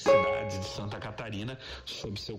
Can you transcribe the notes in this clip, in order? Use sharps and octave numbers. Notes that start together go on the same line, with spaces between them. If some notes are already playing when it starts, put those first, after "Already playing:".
G#4 C#5